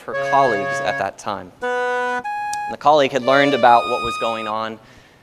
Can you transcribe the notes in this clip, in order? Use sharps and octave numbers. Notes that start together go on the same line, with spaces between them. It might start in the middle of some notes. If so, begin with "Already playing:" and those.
C#3 C#5
B3 B4
G#5
D5
D#6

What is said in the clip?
her colleagues at that time. And the colleague had learned about what was going on